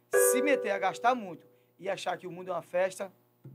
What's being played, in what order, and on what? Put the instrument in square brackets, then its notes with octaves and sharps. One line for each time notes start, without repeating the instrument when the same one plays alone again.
[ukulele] G4 B4 C#5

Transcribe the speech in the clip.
Se meter a gastar muito e achar que o mundo é uma festa,